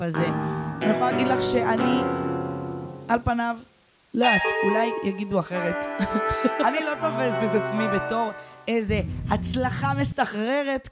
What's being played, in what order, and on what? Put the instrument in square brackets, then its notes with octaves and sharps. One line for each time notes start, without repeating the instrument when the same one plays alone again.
[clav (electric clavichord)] A1 D#2
B2 E3
G2 B2 F#3 B3
C#2 F#2 C#3 F3 B3 C4
[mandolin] D#5 G#5 A#5 [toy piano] G5
[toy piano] G4 A4
D4 G4
[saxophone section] E3 E4 G4 [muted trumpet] D4
[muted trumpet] A4
[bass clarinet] C3 [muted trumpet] A3
[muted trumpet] C4 [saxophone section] F#4
[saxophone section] A3 D#4 F#4 [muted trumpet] D5
[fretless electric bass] C2 F2 A#2 D#3
G#1 B2
D1 B1 F2 B2
G#2 C3 F#3
A#2 D3 E3 B3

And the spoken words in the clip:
הזה. אני יכולה להגיד לך שאני, על פניו, לא יודעת, אולי יגידו אחרת. אני לא תופסת את עצמי בתור איזה הצלחה מסחררת,